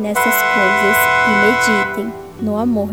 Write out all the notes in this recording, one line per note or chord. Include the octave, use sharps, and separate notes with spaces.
B4 E5 F#5 C6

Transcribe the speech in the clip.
nessas coisas e meditem no amor